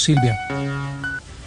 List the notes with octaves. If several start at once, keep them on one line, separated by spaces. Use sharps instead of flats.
F#5
C#3
F#6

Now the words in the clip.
Silvia.